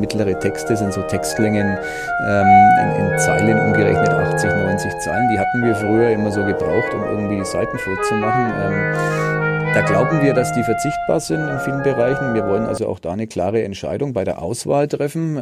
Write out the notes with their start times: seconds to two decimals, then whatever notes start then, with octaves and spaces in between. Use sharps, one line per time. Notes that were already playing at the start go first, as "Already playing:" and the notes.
Already playing: D#2 D#3
0.15 G#4
0.30 F5
0.39 F#5
0.63 F5
0.86 D#5
1.10 F5
1.27 G#5
1.34 F#5
1.57 G#5
1.67 D#5
1.74 F5
1.81 F#5
2.05 F5
2.41 F#5
2.76 F2 D#3 G#5
3.12 F#5
3.47 F#5
3.70 F#5
3.94 F5
4.18 G#5
4.42 F#5
4.65 G#5
4.90 G#5
5.13 F#5
5.37 F#5
5.60 F2 D#3 F5
5.78 F#5
5.96 G#5
6.14 G#5
6.31 F#5
6.42 G#4
6.49 A#4
6.59 C#5
6.67 B4
6.84 C#5
7.02 D#5
7.38 C#5
7.73 B4
7.97 G#4
8.21 F#4
8.44 G#2 D#3 F4
8.68 B3
8.92 F4
9.09 G#4
9.15 F#4
9.39 A#4
9.58 A#4
9.63 B4
9.82 D#5
9.86 C#5
9.99 C#5
10.10 D#5
10.34 F5
11.28 C#2 C#3 F3 F#5
11.48 D#5
11.53 F5
11.76 G#5
11.99 F#5
12.35 F5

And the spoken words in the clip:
Mittlere Texte sind so Textlängen ähm, in, in Zeilen umgerechnet 80, 90 Zeilen. Die hatten wir früher immer so gebraucht, um irgendwie die Seiten voll zu machen. Ähm, da glauben wir, dass die verzichtbar sind in vielen Bereichen. Wir wollen also auch da eine klare Entscheidung bei der Auswahl treffen.